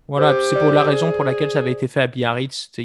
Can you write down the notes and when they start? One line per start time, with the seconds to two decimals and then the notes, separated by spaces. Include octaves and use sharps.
0.19 G4 C5
0.55 D5
0.92 G#4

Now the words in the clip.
Voilà, puis c'est pour la raison pour laquelle ça avait été fait à Biarritz il